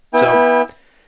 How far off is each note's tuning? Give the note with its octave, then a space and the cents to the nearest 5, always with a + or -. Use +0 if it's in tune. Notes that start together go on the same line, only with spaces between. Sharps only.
B3 -20 E4 -15 G5 +40